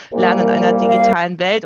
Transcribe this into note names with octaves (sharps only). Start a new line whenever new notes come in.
C2 A#2 G3 A#3
F5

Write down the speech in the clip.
Lernen in einer digitalen Welt.